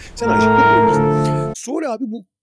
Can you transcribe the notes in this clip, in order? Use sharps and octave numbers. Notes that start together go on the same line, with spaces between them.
A2 A3 A#4
D3 F3 A3 A4